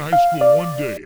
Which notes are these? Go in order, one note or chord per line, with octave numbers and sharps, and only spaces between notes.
F5
D5